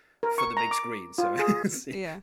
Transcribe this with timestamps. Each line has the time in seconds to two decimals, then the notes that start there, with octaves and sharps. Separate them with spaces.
0.23 A#4
0.38 C#6
0.57 A#5
0.71 D6
1.18 F4
1.39 G#4